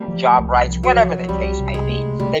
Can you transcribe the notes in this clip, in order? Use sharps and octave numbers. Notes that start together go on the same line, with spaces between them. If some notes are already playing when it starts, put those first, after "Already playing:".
Already playing: G3 A3 A#3
F3
C2
F3
F#3
F3
C2 G3
C3
G#3
A3
C3 G3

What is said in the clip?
them job rights, whatever the case may be. They